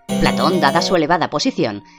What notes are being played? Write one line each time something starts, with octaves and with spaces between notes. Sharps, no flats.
C2 C3 E3 G3 G4
F#4
E4
D#4
E4
B2 F#3